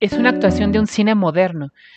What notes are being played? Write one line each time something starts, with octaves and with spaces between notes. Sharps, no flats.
F#3 D4
E2 B3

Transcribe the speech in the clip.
es una actuación de un cine moderno.